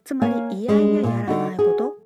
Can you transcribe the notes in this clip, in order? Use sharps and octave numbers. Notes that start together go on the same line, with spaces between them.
A#3 C#5 F5 G#5
G3 G#3
A#2 F4
D3 D#4 F#4
F#4 G#4